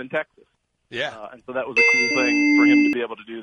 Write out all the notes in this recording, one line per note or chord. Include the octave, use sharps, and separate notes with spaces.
A#4 C7 E7
D4